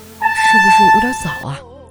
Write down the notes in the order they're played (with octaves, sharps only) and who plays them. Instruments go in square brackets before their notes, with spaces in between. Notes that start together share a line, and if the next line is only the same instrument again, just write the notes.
[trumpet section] A5